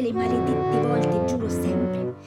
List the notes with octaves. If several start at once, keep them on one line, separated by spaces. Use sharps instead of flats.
F2 F#4
D3
D3
F3
F2
F2
F#3
B2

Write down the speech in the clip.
le maledette volte, giuro sempre,